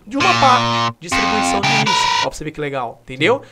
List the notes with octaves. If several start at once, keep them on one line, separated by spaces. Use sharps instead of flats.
A#2
F2
C#3 G4
A#4 B4